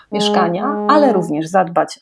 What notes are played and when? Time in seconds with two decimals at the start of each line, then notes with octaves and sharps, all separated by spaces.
0.13 G#3
0.59 G#3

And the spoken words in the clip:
mieszkania, ale również zadbać